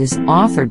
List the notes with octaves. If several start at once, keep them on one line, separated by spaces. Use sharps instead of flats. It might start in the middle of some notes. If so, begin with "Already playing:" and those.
F3 C4 E4 A4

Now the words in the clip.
is authored